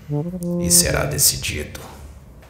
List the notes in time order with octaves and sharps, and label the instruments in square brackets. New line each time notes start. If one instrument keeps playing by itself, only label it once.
[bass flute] D3
F3
F#3
F3
D3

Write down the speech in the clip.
e será decidido.